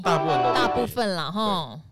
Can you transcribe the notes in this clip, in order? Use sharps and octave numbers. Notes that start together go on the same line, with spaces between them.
E4 G4
D4 F#4
E4
D4 F#4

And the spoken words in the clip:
大部分都大部分啦，哈。